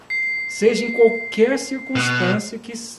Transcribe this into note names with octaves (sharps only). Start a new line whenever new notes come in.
C7
B2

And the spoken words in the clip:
seja em qualquer circunstância que